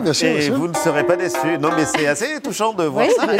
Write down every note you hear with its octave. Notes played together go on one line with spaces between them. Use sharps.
D4 E4 D#5 G5
F4 D#5
C3 D#3
C#3 C4 D#4 A#4 D6